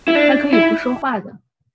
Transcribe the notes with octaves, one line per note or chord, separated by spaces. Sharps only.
E4
D4
E4